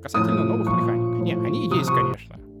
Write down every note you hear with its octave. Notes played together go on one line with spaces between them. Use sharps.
A2 F3 D#6
A#2 F3 C#6
A2 F3
C3 F3 D#6
C#6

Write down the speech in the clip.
Касательно новых механик. Не, они есть, конечно.